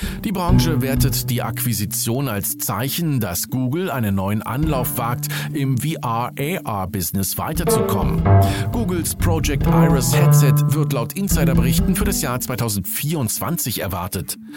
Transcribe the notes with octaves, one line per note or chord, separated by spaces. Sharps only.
G3
B2
B2
E3
D3
E3
A3
G3
E3
E2
G2
A2
G2
E2
G2
D3
D3
E3
E3
B2
D3
E3
E3
G3
B3